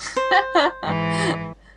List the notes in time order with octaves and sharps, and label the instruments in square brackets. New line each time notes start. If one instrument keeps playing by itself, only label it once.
[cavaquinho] C5
[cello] G#2 E3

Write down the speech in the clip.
but